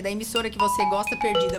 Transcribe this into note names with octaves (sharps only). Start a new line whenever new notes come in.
F7
B5
G#5
D#7
G#5
B4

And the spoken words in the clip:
da emissora que você gosta perdida